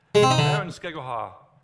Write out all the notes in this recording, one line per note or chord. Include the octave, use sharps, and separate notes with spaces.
G#3
C4
D#4
D3